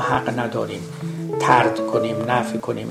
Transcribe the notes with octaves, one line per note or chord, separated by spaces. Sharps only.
B4
E4 A4
A3
A3
E3
E3
C#3
E3
E4
G#4
C#3 A4
E4 B4
E4 C#5
A3 C#5
E4 D5
C#3
A3
A3